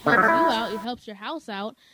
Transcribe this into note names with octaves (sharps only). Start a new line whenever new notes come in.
D3
A#3
F#3
A3
E4